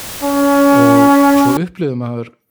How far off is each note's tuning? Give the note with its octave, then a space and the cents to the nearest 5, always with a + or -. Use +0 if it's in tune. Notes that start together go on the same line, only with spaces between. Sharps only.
C#4 +25